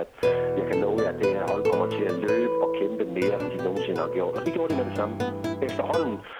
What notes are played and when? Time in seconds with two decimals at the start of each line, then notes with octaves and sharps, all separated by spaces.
0.23 E2 B2 B4
0.73 A4
0.98 D5
1.23 B4
1.48 B4
1.65 A4
1.72 A2 E3 B4
1.91 A4
2.09 D5
2.28 B4
3.22 E2 B2 B4
3.40 D4
3.59 G4
3.76 A4
3.96 B4
4.36 G4
4.46 E4
4.70 G2 E4
4.73 E3
4.95 D4
5.20 B3
5.44 E4
5.69 E4
5.93 B4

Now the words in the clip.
at jeg kan love jer, at det her hold kommer til at løbe og kæmpe mere, end de nogensinde har gjort. Og det gjorde de med det samme efterhånden,